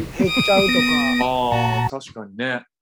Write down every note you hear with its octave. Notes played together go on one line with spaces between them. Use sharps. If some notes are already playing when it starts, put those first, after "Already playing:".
D#6 D7
B3 A#6
A#2 F#4 A5 A#5